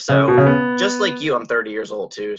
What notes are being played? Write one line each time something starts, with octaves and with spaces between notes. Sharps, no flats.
C#3
B2
C#3
B3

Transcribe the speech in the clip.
So just like you, I'm 30 years old too.